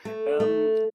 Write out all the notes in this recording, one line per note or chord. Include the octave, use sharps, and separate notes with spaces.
A3
A3